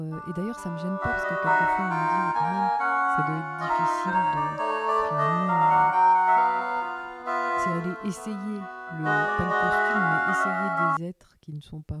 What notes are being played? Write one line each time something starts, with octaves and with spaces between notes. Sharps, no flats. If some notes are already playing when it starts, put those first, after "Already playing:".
D4
G3
F#4 E5
D#5
D#4 E5
F#5
F4 G5
A#3 G#5
G5
G#5
C#4 F#5
F4
D#5
D#4 E5
C5
D#4 C#5
D5
A3 C#5
D5
D4
D#5
F#3 F5
F5
F#5
F#3 G5
F#5
E5
B3 F5
F4
F4 E5
A3
B3
F#4
G#3 D#5
D5
F#4 D#5
E5
C#4 F5
D#5
C#4 E5
E5